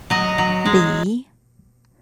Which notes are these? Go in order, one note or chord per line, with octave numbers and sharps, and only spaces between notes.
F#3 D#5
F#3
G#3